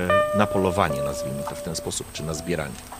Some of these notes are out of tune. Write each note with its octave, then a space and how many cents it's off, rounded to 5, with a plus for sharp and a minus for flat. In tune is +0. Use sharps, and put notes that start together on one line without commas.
D5 +40
D5 -20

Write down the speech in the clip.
na polowanie, nazwijmy to w ten sposób, czy na zbieranie,